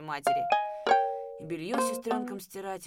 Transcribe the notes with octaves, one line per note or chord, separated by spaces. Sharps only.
F5
D#5 G#5
A#4 C#5 G5
A#3 C5
B3